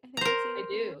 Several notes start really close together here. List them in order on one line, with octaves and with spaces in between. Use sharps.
A#5 C5 A#4